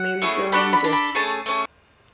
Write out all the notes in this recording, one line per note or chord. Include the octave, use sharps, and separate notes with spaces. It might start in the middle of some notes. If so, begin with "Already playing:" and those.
Already playing: F#5
A3 C#4 E4 G#4
D4 F#4 A4 B5
B5
D4 A4
B5
A3 C#4 G#4 A5
A3 C#4 G#4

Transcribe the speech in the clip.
may be feeling. Just